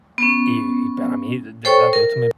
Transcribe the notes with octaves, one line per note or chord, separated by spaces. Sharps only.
B3 C#4
A4 C5 C#5 G5 C#6
A#4